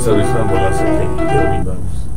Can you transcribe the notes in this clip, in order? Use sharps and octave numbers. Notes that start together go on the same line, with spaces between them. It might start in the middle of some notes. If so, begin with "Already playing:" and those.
Already playing: B2
E4
G4
E4
G4
E4
D#4
E4
G4
E4